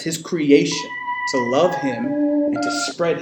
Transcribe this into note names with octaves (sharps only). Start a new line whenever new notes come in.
B5
G#5
D4
F5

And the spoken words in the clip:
His creation, to love Him and to spread